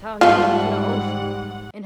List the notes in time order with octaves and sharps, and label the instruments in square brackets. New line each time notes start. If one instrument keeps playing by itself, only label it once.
[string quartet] G#2 F#5 [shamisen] F3 A3 [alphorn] G3 [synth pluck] F4